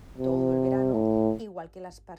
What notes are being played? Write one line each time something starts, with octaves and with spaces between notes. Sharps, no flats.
C3
A2